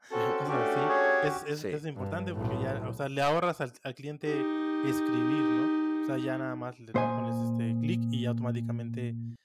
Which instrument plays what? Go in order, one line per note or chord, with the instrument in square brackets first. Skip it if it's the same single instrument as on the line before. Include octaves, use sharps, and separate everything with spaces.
[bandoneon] C4 C#4 F#4 [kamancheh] A4
[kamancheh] A3 D4 [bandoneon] C#4 F#4 G4
[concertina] G#4 C#5
[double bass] G2
B1 A2
[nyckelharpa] D#4 G4
[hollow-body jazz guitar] A#2 C5 D#5 G#5